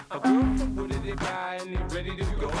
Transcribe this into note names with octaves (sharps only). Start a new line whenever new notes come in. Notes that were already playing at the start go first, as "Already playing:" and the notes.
C4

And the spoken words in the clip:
A girl from Wooded, they buy, and they ready to go.